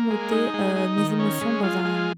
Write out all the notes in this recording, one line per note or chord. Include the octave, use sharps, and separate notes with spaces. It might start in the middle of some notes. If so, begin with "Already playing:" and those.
Already playing: A#3
G#3
D#4
G#3
D#4
D#3
C#4
G#3
F4
G#3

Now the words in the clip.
noter mes émotions dans un,